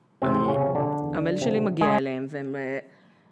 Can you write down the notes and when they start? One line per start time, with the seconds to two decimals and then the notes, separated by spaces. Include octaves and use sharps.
0.22 E2 C3 C4
0.48 C#3 C#4
0.62 C3 F3
0.75 D3 D4
1.02 E2
1.41 C3 F3
1.81 G#3 G#4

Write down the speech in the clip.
אני... המייל שלי מגיע אליהם, והם אה,